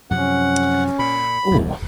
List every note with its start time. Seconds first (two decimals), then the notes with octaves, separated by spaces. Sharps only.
0.11 F#2 C3 F3 C#4 F#5
0.99 A#2 B5
1.51 E1 C2 F2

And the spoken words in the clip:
Oh,